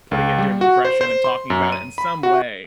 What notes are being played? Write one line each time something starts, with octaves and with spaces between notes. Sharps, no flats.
C#2
G3
F#4
C5
C5
C6
F#2
D#7
B5
F#4